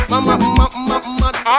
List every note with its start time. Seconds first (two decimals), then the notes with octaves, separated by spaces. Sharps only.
0.08 G#2
0.25 F#3 B3
0.42 A#5